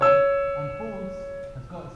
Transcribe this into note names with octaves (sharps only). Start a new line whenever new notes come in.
C#5 E6